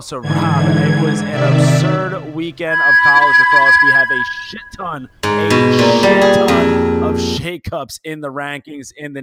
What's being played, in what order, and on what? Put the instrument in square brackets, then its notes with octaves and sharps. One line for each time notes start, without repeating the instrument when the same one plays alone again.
[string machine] G#2 D3 E3 G#6
C3 D#3 D5 E5
[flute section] B5 G#6
[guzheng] G#2
B2
A#2
G3
G#4
F2